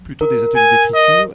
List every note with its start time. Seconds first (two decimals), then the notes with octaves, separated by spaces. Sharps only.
0.21 A#4
0.56 G#5
0.95 D#5